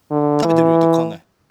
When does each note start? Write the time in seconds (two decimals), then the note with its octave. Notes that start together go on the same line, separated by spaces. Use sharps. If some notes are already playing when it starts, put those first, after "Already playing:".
0.11 D3
0.44 E3